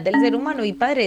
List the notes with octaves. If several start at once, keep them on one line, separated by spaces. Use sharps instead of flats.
C#4